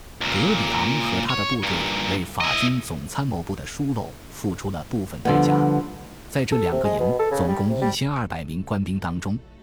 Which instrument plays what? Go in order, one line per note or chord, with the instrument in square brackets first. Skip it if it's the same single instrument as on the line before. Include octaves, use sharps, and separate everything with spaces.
[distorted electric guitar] C#2 A#2
C#5
G2 A#2
E4 D#5
[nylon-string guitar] D3 F3 G3 B3
[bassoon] A4
C3
G#3
B2
A4
C#3
G3
C3
G3